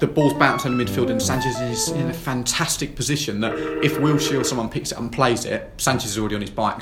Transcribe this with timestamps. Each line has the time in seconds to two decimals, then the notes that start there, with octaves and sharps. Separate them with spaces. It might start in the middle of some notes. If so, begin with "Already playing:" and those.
0.21 A#5
0.35 D4
0.48 C#6
0.68 E6
0.84 G2
1.04 C4
1.22 F#2
1.37 A5
1.55 E5
1.70 A4
1.87 E3
3.46 D#4 E4 G4 A4 A#4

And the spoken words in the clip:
The ball's bounced on the midfield and Sanchez is in a fantastic position that if Wilshere or someone picks it up and plays it, Sanchez is already on his bike,